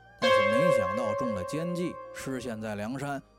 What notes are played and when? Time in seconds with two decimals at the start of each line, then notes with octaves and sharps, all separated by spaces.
0.22 C5 C#5 C6